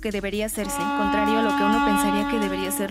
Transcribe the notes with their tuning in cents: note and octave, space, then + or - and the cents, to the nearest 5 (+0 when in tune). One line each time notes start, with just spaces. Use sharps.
C#4 +40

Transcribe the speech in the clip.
que debería hacerse, contrario a lo que uno pensaría que debería ser